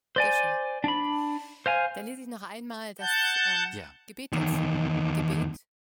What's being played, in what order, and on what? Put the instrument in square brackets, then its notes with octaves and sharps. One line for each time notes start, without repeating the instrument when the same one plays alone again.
[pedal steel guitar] C5 D5 G#5
D4 B5
C5 F5 G#5
[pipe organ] F#5 A5 G6
[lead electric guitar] E2 D#3